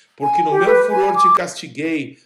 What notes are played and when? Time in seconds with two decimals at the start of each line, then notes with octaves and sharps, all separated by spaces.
0.21 G#5
0.48 G4
0.65 B4
0.89 G#5
1.14 D6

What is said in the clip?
porque no meu furor te castiguei,